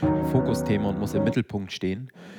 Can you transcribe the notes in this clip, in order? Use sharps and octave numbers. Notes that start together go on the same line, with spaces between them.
D#2 D#3 F#3 D#4
C#4
B3
D#3 F#3 C#4